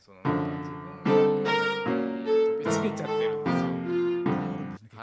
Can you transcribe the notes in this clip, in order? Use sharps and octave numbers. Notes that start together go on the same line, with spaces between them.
F#2 D3 F3 A3 D4
D3 G3 C4 D#4 A4
A#4
A#2 F#3 A#3 C#4
A4
G#2 E3 A3 A#4
A4
F2 C3 F3 A#3 G4
F4
F2 D3 G3